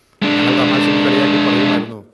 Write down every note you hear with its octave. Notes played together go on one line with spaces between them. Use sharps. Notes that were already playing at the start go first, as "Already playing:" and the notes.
G#3 D4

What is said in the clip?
ഞങ്ങൾ തമാശയ്ക്ക് കളിയാക്കി പറയുമായിരുന്നു